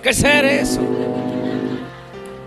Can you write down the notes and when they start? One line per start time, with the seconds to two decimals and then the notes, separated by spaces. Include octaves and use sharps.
0.16 G#1 B2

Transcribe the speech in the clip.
¿Qué es ser eso?